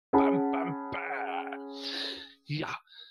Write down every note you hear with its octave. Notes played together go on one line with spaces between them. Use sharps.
C#4 G#4 F#5 A5 B5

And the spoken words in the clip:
Bam, bam, bam. Ja,